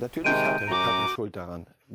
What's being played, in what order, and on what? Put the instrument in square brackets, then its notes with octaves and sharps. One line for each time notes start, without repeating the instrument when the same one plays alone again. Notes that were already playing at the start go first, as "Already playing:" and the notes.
[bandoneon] C3 D#3 G#3 [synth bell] G6 D7 D#7
[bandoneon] F#2 A#5 [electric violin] F#4 D6